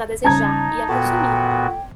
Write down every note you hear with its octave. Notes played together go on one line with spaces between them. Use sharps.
C#3 G3 C#4 D#4 A5 A#5 G#6
A#2 B3 F#4 A4 G5